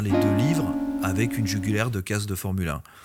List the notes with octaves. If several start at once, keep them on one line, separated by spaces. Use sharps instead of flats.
A#3 C#4 D4 F4 D#5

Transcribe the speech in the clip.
les deux livres avec une jugulaire de casse de Formule 1.